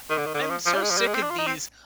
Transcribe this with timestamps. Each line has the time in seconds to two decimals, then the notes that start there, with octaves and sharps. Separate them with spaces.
0.10 D#3
0.18 D3
0.26 D#3
0.34 D3
0.42 D#3
0.50 F3
0.66 F3
0.74 G3
0.82 G#3
0.90 F3
0.98 G3
1.07 G#3
1.14 C4
1.23 D4
1.30 F4
1.38 D#4
1.47 C4